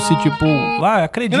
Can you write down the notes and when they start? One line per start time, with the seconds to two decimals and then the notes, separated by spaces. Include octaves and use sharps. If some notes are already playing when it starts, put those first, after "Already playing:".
Already playing: G#3 A#4
0.46 A#3 G#4